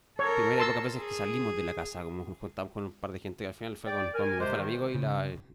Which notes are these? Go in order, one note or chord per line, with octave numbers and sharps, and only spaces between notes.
A4 A#4 C#5
A5 C6 E6
G#4
D5 G5
A#4 G#5
C3 G#3 G4 C5
D#3
C#3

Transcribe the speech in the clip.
primeras y pocas veces que salimos de la casa, como nos juntamos con un par de gente, que al final fue con, con mi mejor amigo y, la,